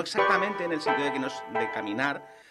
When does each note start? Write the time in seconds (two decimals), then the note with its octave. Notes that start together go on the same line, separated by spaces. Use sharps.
0.18 G4 B4 D5 G5 C#6
0.86 A4 E5 G5 B5
1.55 A4 E5 G5 B5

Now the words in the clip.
exactamente en el sentido de que no es de caminar,